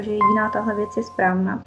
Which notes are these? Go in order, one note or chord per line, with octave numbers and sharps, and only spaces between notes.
C6